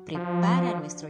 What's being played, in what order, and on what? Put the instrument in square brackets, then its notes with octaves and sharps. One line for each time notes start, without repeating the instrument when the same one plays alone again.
[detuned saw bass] F3